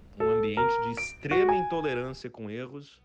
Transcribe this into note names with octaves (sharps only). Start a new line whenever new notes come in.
A4
A#4
D7
F#4
G#5